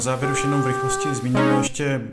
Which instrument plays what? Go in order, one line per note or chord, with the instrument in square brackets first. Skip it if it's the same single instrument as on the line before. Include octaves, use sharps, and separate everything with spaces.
[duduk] G4
[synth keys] G#3 C#4 D#4 [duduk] G#4